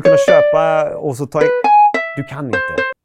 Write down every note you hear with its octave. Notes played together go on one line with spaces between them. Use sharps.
C#5
D5
B4
G#5
E5
C5
C5